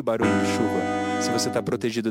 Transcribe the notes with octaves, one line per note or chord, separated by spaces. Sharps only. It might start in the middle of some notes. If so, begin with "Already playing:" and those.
G2 B3 D#4